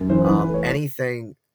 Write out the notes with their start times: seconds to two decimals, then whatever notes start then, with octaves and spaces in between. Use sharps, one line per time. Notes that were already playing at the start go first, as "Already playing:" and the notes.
Already playing: F#2
0.09 E3 C5
0.24 E3 B4
0.39 B4
0.49 A3
0.54 C#5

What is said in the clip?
um, anything